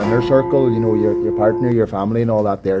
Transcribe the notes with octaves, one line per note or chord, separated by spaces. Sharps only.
F3 B5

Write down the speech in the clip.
inner circle, you know, your your partner, your family, and all that there.